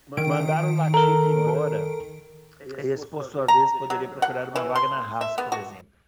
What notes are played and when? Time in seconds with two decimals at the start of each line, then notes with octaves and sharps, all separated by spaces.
0.17 D#3 D7
0.94 A4 A#4 A#5
3.48 A#5
3.90 F#3
4.22 F#5
4.56 E3
4.75 C6
5.21 E5
5.38 B3
5.52 F#4